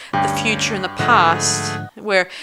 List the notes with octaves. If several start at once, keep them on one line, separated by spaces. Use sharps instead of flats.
D2 G2 C#4 G4
G#2 D3 F3 A3 G#4 D#5 F#5